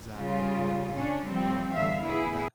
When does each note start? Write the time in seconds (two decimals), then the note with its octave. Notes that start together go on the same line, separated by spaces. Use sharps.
0.17 C#3 G3 F4
0.94 C#4 D4
1.28 F3 G3 C4
1.74 E2 D3 G3 E5 F5
2.04 B3 E4 G#4